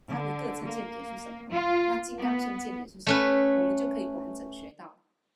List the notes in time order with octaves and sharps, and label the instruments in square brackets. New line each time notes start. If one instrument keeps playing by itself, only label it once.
[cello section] D3
A#3
F4
B3
[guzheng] A3 C#4 B4